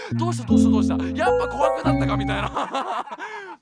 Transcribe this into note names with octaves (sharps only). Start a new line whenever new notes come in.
A#2
F2 A3 C4
A1 B4 G#5 F6
C5 C#5 E5 G5 A#5 C#6
B1 C3 C#4 G5 C#7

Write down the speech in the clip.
どうした？どうした？どうした？やっぱ怖くなったかみたいな。